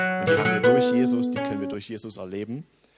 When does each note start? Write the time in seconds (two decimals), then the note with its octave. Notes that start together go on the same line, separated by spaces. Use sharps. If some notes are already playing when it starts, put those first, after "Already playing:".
Already playing: F#3
0.27 E3
0.37 D3
0.45 F#3
0.64 B3
1.36 C#4